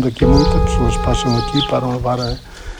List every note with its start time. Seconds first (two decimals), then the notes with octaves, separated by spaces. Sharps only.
0.22 F3 G#4 A4 B4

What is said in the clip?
daqui muita, pessoas passam aqui para levar, a,